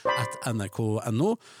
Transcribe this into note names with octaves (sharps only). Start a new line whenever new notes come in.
C5 D5 B5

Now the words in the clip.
at nrk.no.